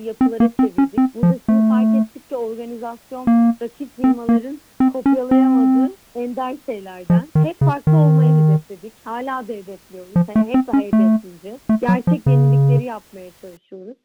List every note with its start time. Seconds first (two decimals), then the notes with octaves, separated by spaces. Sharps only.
0.21 C4
0.40 A#3
0.59 C4
0.78 C#4
0.98 C4
1.23 F3
1.48 A3
3.27 A#3
4.04 C4
4.29 A#3
4.80 C4
5.06 C#4
5.31 C4
7.10 F3
7.35 D#3
7.61 C#3
7.87 D#3
10.16 F3
10.36 A3
10.54 C4
10.73 C#4
10.93 A3
11.69 A3
11.89 F#3
12.07 F3
12.26 C#3